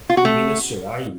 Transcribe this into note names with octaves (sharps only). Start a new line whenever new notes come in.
F4
F#4
A3